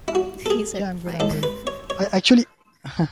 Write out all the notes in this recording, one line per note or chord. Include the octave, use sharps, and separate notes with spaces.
E4
F#4
A4
G#4
A2 G#3 A4
B4
C#5
C#5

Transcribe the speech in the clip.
he said Yeah, I'm good. I'm good. I actually,